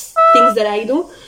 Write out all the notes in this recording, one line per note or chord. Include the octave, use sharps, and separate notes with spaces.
E5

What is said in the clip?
things that I do